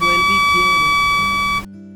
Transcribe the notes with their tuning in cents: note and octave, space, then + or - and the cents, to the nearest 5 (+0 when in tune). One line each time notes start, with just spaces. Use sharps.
D6 -45